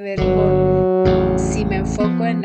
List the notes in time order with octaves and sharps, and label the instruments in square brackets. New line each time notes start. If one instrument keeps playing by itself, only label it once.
[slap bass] G1 D3 [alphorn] F#3
[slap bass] A1 F2 C#3
F3 B3